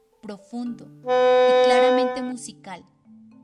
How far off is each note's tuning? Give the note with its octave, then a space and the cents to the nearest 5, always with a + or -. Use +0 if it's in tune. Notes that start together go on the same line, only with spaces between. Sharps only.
B3 +35